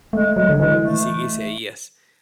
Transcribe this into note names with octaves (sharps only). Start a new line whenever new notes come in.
G#3 A3
F#3 G#3
D3
E3 G#3
A3